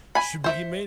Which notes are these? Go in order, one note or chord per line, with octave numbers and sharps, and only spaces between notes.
G#5 B5
C5 E5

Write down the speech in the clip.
je, suis brimé.